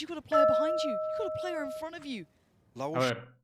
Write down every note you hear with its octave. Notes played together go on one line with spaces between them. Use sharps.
D#5 E6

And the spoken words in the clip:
You've got a player behind you, you've got a player in front of you. A ver,